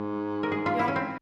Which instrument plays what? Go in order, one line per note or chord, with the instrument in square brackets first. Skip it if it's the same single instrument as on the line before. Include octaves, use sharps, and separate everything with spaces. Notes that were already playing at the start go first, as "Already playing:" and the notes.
Already playing: [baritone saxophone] G#2
[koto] A#4
G#4
F4
E4
C#4
C4